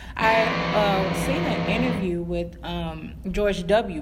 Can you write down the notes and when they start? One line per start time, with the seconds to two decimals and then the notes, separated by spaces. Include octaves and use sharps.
0.21 F2 E3